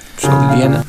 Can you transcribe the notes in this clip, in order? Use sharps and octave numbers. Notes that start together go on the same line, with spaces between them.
C#3
F5
A#2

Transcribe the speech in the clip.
professora Liliana.